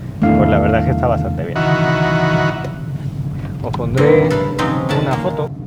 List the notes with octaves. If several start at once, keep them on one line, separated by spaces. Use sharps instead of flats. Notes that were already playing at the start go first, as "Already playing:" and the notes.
E2 D#3 A3 D4 E4 F5
D#3 E3 F#4
G2 D3 F#3 A#3 C4 E4
A4 B4 E5 F5
F3 F#3 G#3 C4 C#4 D#4
D#3 C#4 E5 F#5 A5 A#5
G#3 A#3